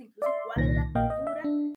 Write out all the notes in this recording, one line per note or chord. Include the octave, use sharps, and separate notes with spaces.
D5 E5 C6
C2 A#2 D#3 A#6
A#1 A#2 A#3 D#5 F5 G5
D#5
E5
D4